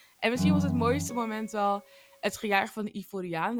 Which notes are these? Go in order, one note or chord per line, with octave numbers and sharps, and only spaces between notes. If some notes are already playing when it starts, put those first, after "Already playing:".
F#2 E3
C#5